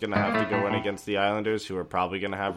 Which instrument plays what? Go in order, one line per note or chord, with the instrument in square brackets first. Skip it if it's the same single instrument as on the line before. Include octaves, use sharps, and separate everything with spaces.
[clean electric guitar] G#2 G#3
A#3
A2 A3
A2 A3
A2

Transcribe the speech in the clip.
going to have to go in against the Islanders, who are probably going to have